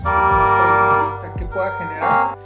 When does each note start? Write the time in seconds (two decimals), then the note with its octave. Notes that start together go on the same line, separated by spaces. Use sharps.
0.05 G3 A#3 A#4 D5
1.51 A#4
2.00 A#3 C4 C#4 F5